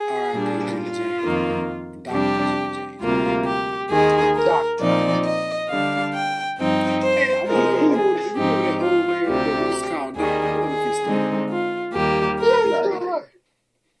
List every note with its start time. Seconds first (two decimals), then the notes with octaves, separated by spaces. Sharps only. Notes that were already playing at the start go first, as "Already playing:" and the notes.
Already playing: G#4
0.34 A#2 G3 D4
0.77 F4
1.23 F2 D#3 A#3
2.11 F2 C3 G3 D4 G4
3.01 D2 C3 G3 A#3 F4
3.45 G4
3.90 D#2 D#3 G#3 G#4
4.36 A#4
4.80 A#2 F3 C4 D#4 D5
5.25 D#5
5.69 D3 G3 D4 F5
6.13 G5
6.58 G2 F3 C4 D#4 G5
7.03 C5
7.47 C3 F3 G#3 A#4
7.93 G#4
8.37 G#2 F3 C4 D#4 G4
8.81 F4
9.26 D2 C3 G3 G4
10.15 D#2 D#3 G3 G#4
10.60 G#4
11.04 D3 G#3 C4 D#4
11.50 F4
11.93 D#2 D#3 G3 A#3 G4
12.39 A#4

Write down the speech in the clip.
R.I.P. Jimmy James, man. Doctor Jimmy James. R.I.P. Doctor. Hey, I wonder if old. Do you remember that old man that we used to call Doctor? I wonder if he's still alive. Yeah, he's Nah, still alive.